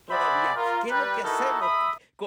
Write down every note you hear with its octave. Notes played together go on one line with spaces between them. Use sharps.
G#4 C5 D5 E5 F#5 B5
F4 A#4
G3 B4
D#4 E4 F#4 A4 A#4
E5 B5 D#6